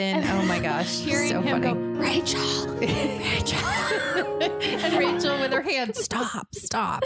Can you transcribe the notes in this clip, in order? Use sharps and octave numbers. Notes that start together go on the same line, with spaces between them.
A#2 D#4
E4
D#4
F3
F3
A#2 D#4
F3
F3
D4
F#2 D#4
C#3
F#2
A#4
G#2 A4
D#3
A#4
D#3
F#2 D5
C5
C#5
D#3
G#4
D#3
F#4
G#2 G4
F#4
F4
F3 F#4
F3